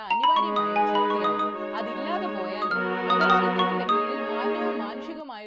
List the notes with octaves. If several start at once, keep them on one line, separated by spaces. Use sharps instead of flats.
A#5
B5
G#3 D#4 G#4 B4 C#6
D#6
G#5
B5
C#6
D#6
D#6
G#3 D#4 F#4 C#5
D#6
F#3 B3 F#4 A#4 F6
D#6
F6
D#6
C#6
A#3 D#4 G#4 C#5 D#6